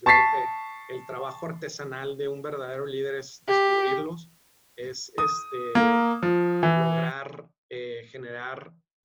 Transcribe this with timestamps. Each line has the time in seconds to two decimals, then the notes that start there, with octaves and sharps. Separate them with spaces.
0.06 A5 C#6 A6 B6 C7
3.49 G4
5.18 D#6
5.75 A#3
6.23 F3
6.63 E3